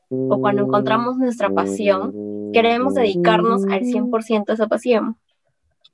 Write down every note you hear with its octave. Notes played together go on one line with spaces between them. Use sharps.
C3
G2
G2
G#2
G2
F3
G3
B3